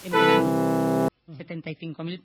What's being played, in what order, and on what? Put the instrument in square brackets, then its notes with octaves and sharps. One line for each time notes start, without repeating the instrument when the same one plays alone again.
[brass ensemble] C2 C3 E3 A4 B4